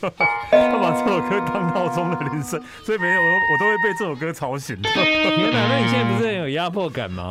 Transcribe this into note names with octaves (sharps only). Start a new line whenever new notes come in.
A#4 D5 G#5 C6
A#3 B3 F4 D#5
A#5
A4
D#4
A#2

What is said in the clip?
他把这首歌当闹钟的铃声，所以每天我都我都会被这首歌吵醒。天哪，那你现在不是很有压迫感吗？